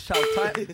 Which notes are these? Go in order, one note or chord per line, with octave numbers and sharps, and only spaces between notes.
A4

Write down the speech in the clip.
shouttime.